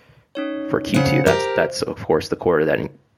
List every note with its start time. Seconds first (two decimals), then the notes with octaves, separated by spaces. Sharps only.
0.35 C#4 D#4 C#5
0.94 C#3 C5 F#5
1.26 G4 A#4